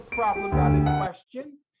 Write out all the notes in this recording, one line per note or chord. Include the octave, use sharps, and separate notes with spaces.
D7
G4
D2
F#5